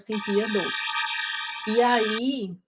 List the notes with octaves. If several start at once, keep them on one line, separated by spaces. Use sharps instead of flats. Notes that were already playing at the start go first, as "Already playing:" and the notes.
A5 A#5 D6 D#6 G6 G#6